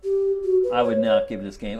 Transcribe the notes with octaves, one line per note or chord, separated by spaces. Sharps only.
G4
F#4
B4
B4
C#5
C#5